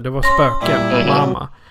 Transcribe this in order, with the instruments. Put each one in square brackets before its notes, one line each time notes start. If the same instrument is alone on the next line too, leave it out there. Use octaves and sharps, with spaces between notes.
[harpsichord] C#4 [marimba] C6 A#6
[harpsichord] A#2 G3 [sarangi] E4
[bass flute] F#3